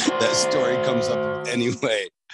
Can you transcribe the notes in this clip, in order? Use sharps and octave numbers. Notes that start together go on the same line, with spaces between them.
F#4 C5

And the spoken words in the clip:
that story comes up. Of anyway,